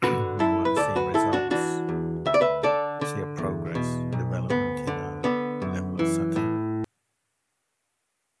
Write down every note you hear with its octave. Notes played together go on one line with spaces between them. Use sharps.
D3 F#4 B4
F#2 E4 A4
B4
D2 A4 D5
F#4 B4
D2 E4 A4
D4 F#4
E3 D4 F#4
E2
D2 E5
D5
B4 E5
D3 A4 D5
D3
E2
B2
B1
D2 B3
D3
D3 B3
F#2
E3
A2